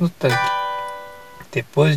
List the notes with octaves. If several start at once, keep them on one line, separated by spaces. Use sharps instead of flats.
B4 D5 G5 B5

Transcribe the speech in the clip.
no tanque. Depois